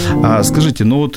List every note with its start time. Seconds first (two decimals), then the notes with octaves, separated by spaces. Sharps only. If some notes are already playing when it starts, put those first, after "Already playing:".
Already playing: F3
0.09 D3
0.17 A#2
0.40 D#3 C4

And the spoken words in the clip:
А, скажите, ну вот...